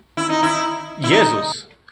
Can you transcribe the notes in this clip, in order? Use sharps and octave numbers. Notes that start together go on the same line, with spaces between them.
E4
D#4
E4
E4
D#4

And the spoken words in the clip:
Jezus